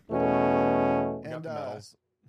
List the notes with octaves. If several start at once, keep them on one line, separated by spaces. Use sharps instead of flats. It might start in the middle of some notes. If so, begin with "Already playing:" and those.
E2 B2 A3 C#4